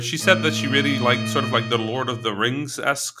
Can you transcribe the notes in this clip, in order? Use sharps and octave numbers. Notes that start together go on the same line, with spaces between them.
A2 D#5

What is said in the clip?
She said that she really liked sort of like the Lord of the Rings esque